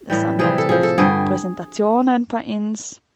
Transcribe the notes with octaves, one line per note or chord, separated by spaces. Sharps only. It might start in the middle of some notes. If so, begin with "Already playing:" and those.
A2 E3 G3
C3 E3 G3 G#4
A4
A2 F3 G#4
A4
G2 D3 G3 G#4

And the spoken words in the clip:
Es sind ganz oft Präsentationen bei uns.